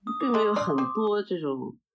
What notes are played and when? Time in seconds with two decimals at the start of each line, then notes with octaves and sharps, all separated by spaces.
0.07 D#6
0.21 D6
0.34 G#3 G#4 C6
0.56 D4 D5
0.78 C4 C5 D6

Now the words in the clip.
并没有很多这种